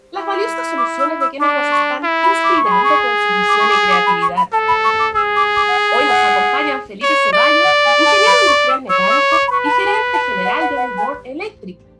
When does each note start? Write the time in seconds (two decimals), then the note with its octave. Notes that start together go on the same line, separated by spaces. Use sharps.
0.16 E4
0.78 D6
0.99 E6
1.21 E6
1.40 D4 D6
1.72 C#6
2.04 E4
2.23 B5
2.44 D6
2.58 C#6
2.66 G#4
2.72 B5
2.84 C#6
3.49 D6
3.60 C#6
3.70 D6
3.90 D6
4.07 B5
4.22 C#6
4.37 B5
4.53 A4 A5
4.68 B5
4.84 C#6
4.99 D6
5.15 G#4 E6
5.36 D6
5.56 D6
5.68 F#5
5.78 G#5
6.09 F#5
7.02 C#5
7.33 D5
7.64 F#5
7.85 G#5
8.06 A5
8.26 B5
8.47 C#6
8.69 E6
8.89 C#5 E6
9.10 E6
9.31 D6
9.48 B5
9.52 B4 C#6
9.65 A5
9.72 B5
9.86 G#5
9.94 A5
10.14 A5
10.45 F#5
10.61 F#5
10.77 F#5
10.98 G#5